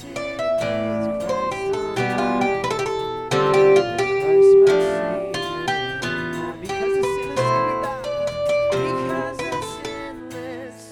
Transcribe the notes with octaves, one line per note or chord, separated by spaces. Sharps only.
D5
E5
A2 E3 D5
C5
G4
A4
B2 G3 B3 G4
F4
G4
B4
A4
G4
A4
D3 G3 C4 F4 A4
G4
F4
G4
F3 A3 D4
F4
G4
E3 B3 F4
G4
B4
B2 A3 E4 C5
D5
D5
D5
C3 F3 C4 C5
B4
B4
A4
A4